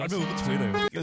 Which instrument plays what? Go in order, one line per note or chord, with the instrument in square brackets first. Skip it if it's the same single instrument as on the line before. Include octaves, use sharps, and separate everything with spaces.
[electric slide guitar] G3 A#4
[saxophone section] G#4